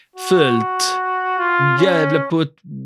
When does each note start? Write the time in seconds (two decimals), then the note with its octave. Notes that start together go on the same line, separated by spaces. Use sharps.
0.16 F#4
1.38 F4
1.78 C#4